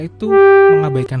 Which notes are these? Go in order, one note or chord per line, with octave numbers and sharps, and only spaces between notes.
G4